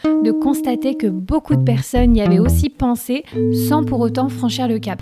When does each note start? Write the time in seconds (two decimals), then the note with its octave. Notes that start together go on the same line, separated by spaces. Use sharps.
0.04 D#4
1.52 C3
1.96 E1
2.26 F3
2.45 E2
3.32 A2 B3 A4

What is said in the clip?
de constater que beaucoup de personnes y avaient aussi pensé sans pour autant franchir le cap.